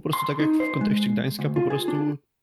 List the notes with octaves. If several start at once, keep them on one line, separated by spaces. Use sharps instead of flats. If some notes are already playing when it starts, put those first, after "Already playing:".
C6
D#4
C5
G#3
D2
F4
G#4
D4